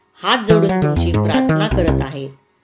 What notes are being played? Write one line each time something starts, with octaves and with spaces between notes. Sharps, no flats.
E3
F#3
D3
E2
G#2
C4
D#3
B1
C2